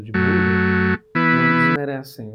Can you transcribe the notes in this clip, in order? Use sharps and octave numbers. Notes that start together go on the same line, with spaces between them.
F#2 F#3 A3
E3 B3 E4 B4